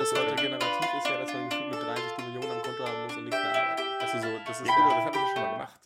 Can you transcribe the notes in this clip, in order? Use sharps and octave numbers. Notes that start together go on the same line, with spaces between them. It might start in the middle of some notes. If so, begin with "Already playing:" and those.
Already playing: A4
D4
D4
F4 B4
F4
D4
F4
D4
A4
F4
F4
A4
A4
D4
D4
G4 E5 G5
E4
G4 E5 G5
E4
E4 F5 A5
A3
E4 G5 B5
E4
G4 G5 B5
A3